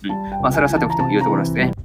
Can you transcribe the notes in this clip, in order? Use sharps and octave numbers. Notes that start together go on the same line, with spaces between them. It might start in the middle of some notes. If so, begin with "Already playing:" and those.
G3 A5
G5
C#2
G#5
E3
A5
A#5
C3 A5
A#5
E3
G3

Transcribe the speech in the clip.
うん。まあ、それはさておきというところですね。